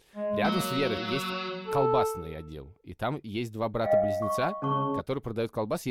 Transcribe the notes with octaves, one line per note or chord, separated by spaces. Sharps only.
G#3
F#3 A#3
A4
D#5 F5 G5
C#6
C#3 C#4 A5 C#6